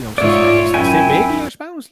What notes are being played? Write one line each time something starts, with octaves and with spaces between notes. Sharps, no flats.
G#2 F4 C#5 D5 E5
F#2 E4 G5 G#5